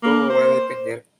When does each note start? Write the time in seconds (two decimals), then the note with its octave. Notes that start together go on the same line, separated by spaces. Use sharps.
0.03 A#3
0.29 C5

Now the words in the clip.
Todo va a depender